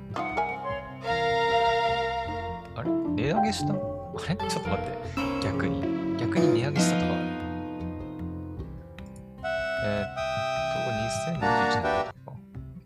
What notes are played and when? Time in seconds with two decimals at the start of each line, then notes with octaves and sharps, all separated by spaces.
0.16 F3 D#4 F4 F#5
0.37 A#4 E5 G#5
0.63 C#5 C6
1.04 A#4 F5 A#5
2.85 E4
3.05 D4
3.36 G5
3.60 D3
3.74 C#5
4.14 A4
4.40 G3 A4 A5
4.65 B1 A#4 F5
5.17 A#3 C#4 C5 C#5 B5 E6
5.51 C2 F2 C#3
5.83 F#3 E4
6.36 A#2 C#3 E3 D#4 F4
6.76 F3 B3 D#4
9.44 E5 F#5
10.17 E5 G5 D#6
11.41 A#3 D4 F#4 A5 A#5
11.84 D4 F#4 G4 B4 E5 G5